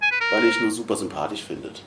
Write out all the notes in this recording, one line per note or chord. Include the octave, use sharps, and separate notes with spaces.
G#5
B4
A#4